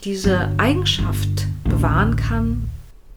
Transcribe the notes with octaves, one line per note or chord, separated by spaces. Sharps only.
G1 F#3
G1
A1 D2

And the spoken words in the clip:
diese Eigenschaft bewahren kann,